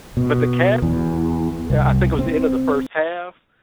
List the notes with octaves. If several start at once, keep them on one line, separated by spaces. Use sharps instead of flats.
B2
E2
C2
C4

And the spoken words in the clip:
but the Cats, I think it was the end of the first half.